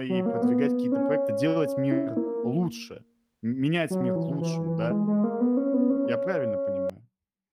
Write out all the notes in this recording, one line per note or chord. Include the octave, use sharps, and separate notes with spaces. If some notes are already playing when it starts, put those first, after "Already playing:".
F#3
A#3
B3
C#4
E4
A#3
F#3
E3
E3
E3
G#3
G#3
A#3
B3
C#4
B3
C#4